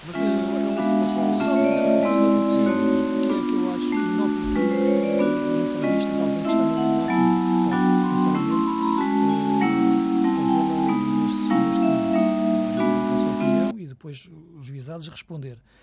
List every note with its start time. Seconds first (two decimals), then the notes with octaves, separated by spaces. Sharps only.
0.14 G#3 C#4 F4 E5
0.70 E5
0.77 G#3 B3 D4 F#4 F5
1.08 F#5
1.40 A3 C#4 F4 E5
1.56 C#5
1.64 D5
1.71 D#5
2.03 G#3 C4 E4 D5
2.66 A3 C4 D#4 F#4 C#5
3.29 B3 D4 F4
3.92 A3 D4 F#4
4.56 G#3 C#4 F4 B4
4.71 C5
4.87 C#5
5.03 D5
5.19 B3 D4 F#4
5.82 G#3 C#4 F4 D#5
6.45 A3 C4 E4 E5
6.77 F#5
7.01 A5
7.08 F#3 B3 E4 G#5
7.72 F#3 B3 D4 F#4 G5
8.03 C6
8.35 A3 C#4 E4
8.51 C6
8.66 B5
8.82 A#5
8.98 G#3 C#4 F#4 A5
9.29 G#5
9.61 G3 A#3 C#4 E4 F#5
10.24 G3 C4 E4 A5
10.36 G#5
10.48 G5
10.59 G#5
10.87 G#3 B3 D#4
11.50 G3 A#3 C#4 E4 F5
11.83 E5
12.13 G3 A#3 D#4 E5
12.77 G#3 B3 D4 F#4
13.40 G#3 C4 F4 E5